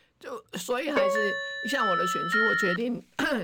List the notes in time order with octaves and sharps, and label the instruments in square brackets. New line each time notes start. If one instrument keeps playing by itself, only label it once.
[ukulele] C#5
[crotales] A6
E6
F6 A#6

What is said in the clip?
就所以还是像我的选区，我决定，